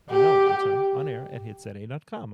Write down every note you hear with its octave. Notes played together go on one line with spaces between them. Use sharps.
G4